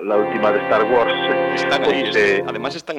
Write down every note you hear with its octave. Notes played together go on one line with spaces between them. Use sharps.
F2 A2 C#3 B3 F4 G4 C5